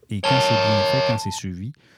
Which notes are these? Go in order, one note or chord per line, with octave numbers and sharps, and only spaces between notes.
A#4 C#5 A5 G7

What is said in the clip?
Et quand c'est bien fait, quand c'est suivi,